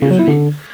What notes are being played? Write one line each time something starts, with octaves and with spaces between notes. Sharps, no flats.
C#3
F#3
E4
D3